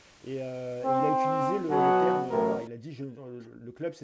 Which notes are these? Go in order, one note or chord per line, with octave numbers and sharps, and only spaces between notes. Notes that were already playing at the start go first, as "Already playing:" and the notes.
C4
B2 F#3 B3 F#4
A1 F#2 A2 A#4